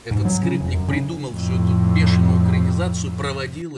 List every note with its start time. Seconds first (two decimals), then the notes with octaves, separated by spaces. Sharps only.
0.11 G#2
0.25 F#3
0.43 C#3
0.60 F1
0.74 F#2
0.88 C#3
1.28 F2 A2